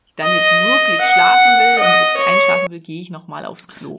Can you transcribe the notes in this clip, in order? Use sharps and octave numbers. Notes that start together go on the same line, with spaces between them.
D#5
F#5
D#5
C#5